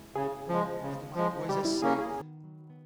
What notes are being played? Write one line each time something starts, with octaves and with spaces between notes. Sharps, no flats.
C#3 G#4
F3 G#3
C#3
F3 G#3
G3 G4
E4
A#3 C#4 G#4
G#4